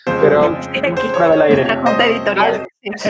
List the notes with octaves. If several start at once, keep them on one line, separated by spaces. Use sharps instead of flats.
F2 C#3 G#3 C5
C5
C#5
C#5
F2 C3 F3 C#5
C5 D#5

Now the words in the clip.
pero fuera del aire. editorial.